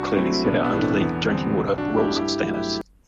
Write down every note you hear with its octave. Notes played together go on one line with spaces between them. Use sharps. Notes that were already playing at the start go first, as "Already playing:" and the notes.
Already playing: C2 D4 F#4
C3 F#3 A3 C4 E4
E4
B1 B3 D4
B3 D4
A2 E3 A3
C4
E2 B3
D3 G3 C4
B1
D4 F#4
B2 A3
E4 G4
G2 E4 G4
F#3 A3
E4 G4